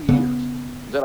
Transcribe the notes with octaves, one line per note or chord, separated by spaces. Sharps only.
C#3 B3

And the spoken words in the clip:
years that